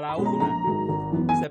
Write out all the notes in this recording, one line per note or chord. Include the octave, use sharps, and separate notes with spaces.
B5
B2 G#3 C#4
A#5
A#1 A#5
G#2 D#3 F#3
G#1
F#2 E3 B3
G#5